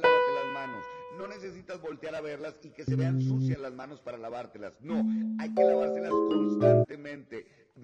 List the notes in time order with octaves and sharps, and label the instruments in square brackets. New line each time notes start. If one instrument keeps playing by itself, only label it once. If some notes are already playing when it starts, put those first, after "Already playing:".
[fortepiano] B4
[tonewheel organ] C3
[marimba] A3
G4 C5 D5 F#5
E4 G#4 C6
G#3 D#4
A#2 F#4 G#4 D5 E5